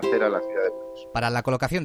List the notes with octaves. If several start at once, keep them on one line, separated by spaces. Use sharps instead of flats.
E4 G4 C5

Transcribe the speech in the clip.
hacer a la ciudad de Burgos. Para la colocación